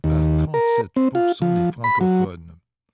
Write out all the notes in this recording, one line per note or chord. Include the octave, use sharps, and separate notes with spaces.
D#2
A#4
C4
F4
F3
B5
F#3